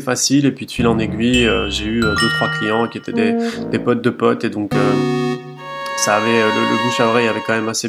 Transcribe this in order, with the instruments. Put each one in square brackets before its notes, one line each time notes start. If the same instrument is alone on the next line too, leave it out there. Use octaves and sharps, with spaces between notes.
[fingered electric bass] F2 C#3 F#3
[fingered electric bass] C2 [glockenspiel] E7 F#7 G7
[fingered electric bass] E2 D#3 C4 [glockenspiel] F6
[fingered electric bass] D#3 [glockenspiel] D6 A#6 F#7
[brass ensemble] A#3
A1
[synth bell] D3 C#4 [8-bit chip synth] B3 F#4
[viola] C#5 A#5